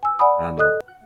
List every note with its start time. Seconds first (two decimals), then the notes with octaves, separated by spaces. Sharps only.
0.03 G#5 E6
0.19 D5 F#5 G#5 B5 D#6
0.58 A4 D#5 D#6 F#6